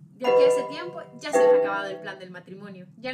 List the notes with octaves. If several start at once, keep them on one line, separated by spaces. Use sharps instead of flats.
G4 B4 D#5 F#5 B5
D#4 G4 B4 E5 G5